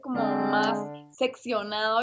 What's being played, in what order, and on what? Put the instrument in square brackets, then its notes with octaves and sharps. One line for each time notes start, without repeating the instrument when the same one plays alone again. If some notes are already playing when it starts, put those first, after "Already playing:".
[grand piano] D3 D4 F6 [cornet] G#3 [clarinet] C4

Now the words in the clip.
como más seccionado